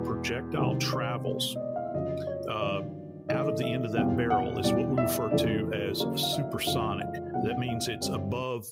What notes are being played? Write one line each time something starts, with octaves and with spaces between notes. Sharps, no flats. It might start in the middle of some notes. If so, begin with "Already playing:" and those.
Already playing: E2 B2 G#3 B3
C3 D#3 G3 C4
C5
B2 G#3 C4 C5
D#5
D5
F5
E5
F2 C#3 F#3 D#5
C#5
G2 D#3 F#3 D5
C#3 E3 A3 D#5
E5
E2 B2 G3 C4 F5
F#5
E2 B2 G3 D5
E5
F2 C#3 E3 A3 D5
D3 F#3 A#3 C#4
F5
E5
F2 C#3 E3 G#3 F5
F5
E2 B2 G3 A#3 C#4 F#5
F#5
F5
F#2 D3 G3 C4